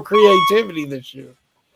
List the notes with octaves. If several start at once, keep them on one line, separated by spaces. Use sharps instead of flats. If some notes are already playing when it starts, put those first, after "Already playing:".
C#6
B5
C#6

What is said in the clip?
creativity this year,